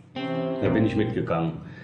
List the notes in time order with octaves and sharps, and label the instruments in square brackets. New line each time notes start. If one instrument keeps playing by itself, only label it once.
[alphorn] C3 [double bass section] E3 C#4 [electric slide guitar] C4
[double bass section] B1 [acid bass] A#2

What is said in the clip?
Da bin ich mitgegangen